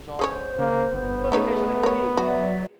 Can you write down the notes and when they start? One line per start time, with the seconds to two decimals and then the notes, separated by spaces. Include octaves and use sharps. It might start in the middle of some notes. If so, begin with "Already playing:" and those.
0.19 G#3 C#4 C5 C#5
0.59 C#3 A#3
0.93 G1 B3
1.32 A3 C#4 D#4 G#4 C#5
1.83 A#4 C#5
2.17 F#3 F#4 D5 E5